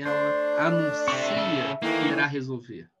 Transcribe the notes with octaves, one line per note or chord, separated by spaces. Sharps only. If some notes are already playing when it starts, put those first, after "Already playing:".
A3 D4 C5 D5
C3 C4 E5 C#6
C#3 A4
D#3 E3 A3 A#3 E4